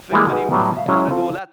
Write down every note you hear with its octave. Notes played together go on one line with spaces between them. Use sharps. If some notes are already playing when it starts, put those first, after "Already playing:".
E3 G3 G#3 A#3 G#4
D#4 F#4 G#4 B4 D#5
A2 F#3 G3 B3
E5 F5
F#3 G#3 C#4 E4 E5
C4 F4 A4